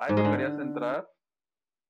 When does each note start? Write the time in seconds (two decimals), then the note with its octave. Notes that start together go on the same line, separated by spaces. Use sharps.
0.09 G#2
0.17 G#3
0.25 D3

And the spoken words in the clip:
¿A eso querías entrar?